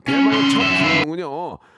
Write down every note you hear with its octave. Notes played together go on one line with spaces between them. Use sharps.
C#4
D3 C6
F#2 E5
F4 B4